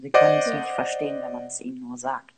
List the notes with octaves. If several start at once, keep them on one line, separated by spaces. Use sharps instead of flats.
C5 D5 D#5 F#5 D6